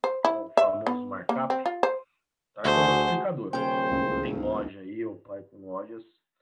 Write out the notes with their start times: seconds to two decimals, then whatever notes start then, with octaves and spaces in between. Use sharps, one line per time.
0.04 C5
0.25 E4
0.57 E5
0.87 B3
1.29 A#3
1.50 C4
1.66 F4
1.83 C5
2.64 D2 A3 F#4 G#4 C5
3.53 D#1 C#3 C5 G5
3.90 D1 C#2
4.22 E1